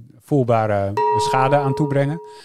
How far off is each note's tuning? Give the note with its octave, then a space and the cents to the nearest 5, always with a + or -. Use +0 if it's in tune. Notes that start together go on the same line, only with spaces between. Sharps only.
G#4 +40 A#5 +30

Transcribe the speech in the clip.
voelbare schade aan toebrengen.